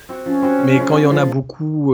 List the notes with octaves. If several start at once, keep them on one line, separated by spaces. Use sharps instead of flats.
C4 F#4
F3 C#4
C4 F#4
C#3
F3 G#3
C#3
F3 G#3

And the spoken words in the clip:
Mais quand il y en a beaucoup.